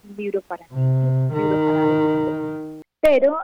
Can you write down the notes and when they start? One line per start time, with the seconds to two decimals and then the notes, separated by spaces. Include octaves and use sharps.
0.73 C3
1.33 D#3